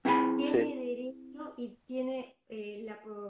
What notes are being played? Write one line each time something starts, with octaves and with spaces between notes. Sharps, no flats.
C4 E4 G#4 F#5 G#5 B5